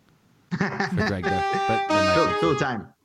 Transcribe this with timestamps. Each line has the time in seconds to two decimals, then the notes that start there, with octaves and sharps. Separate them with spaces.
1.23 G4
1.89 D#4
2.28 G#4